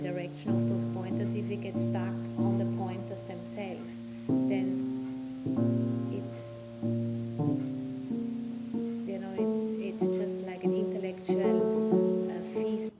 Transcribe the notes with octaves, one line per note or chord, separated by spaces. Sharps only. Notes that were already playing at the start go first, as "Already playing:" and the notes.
Already playing: D3
A#2
A#2
A#2
A#2
C3
C3
A#2
A#2
D3
C3
A#3
A#3
A3
F#3
F#3
F#3
A3
A3
A3
F#3
A3